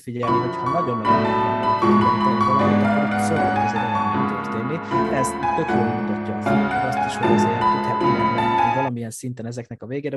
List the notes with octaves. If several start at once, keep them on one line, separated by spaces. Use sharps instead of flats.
C#6
F#2 D3 F3 B5
C#6
B1 A2 F#3 A3 D4 B5
A5
B5
G#2 F3 G#3 C#6
B5
B5
C#6
G#2 G#3 B3 D4 D5
F5
F#5
G#2 G#3 C#4 F#5
G#5
A5
C#6
F#1 F2 C#3 G#3
D2 C#3 F3 A3 B5
B5
G#5
G#2 F3 A3 D4 F#5
D2 C#3 G#3 C#4 F5
F#5
G#5
G#1 F#2 D3 F3 G#3 A5
B5
C#2 C#3 F3 B5
B5
A5
G#5